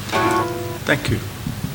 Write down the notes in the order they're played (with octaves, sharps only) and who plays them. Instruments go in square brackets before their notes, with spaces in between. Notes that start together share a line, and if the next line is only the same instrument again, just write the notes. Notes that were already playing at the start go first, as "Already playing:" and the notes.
[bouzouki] A2 F#3 A3 [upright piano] E4
[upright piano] F4
B4
B4